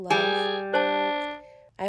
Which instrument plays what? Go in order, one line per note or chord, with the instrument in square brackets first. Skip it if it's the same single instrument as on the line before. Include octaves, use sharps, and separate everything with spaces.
[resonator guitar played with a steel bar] G3 [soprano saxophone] G#4 [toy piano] G#5
[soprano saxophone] D4 [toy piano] C5 A5